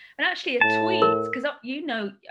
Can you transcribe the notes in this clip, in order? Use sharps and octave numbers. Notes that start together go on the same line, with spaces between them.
A2 A5
A#4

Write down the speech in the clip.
and actually a tweet because you know